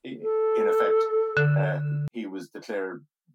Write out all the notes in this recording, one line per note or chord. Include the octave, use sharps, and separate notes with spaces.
A4
D3